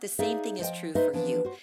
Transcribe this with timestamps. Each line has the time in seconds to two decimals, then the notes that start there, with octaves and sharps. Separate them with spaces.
0.19 D#4 G#4 D5 E5 F5
0.59 F3 C5 D#5 G5
0.95 D#4 B4 C5 D#5 E5
1.13 E3 F3 B3 D4
1.45 F#4 C5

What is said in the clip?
The same thing is true for you.